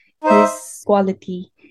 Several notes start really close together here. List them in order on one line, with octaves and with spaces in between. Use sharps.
D#4 C5 E5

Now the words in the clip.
his quality